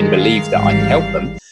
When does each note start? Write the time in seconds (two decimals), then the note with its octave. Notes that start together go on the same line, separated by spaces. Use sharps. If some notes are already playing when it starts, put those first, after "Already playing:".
Already playing: G2 D#3 G#3
0.15 F5
0.51 G#1 G#2 E3 G3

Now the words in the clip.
and believed that I could help them.